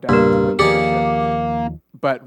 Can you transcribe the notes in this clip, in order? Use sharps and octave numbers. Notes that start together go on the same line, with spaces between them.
E2 G2 A#2 C#3 A#3 A#4
D#2 D#3 F3 A#3 G4 G#4 D5 C#7